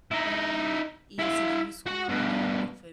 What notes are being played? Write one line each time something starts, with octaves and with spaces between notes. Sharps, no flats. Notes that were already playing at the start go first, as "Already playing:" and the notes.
D#4 E4
E4 F5
F#4 F#5
G2 B2